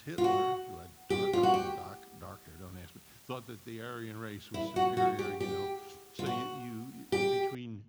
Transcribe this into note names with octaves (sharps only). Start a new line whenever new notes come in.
F4
F#4
G4
F4
F#4
G4
E4
F#4
F#4
G4
G4
F4
F#4
G4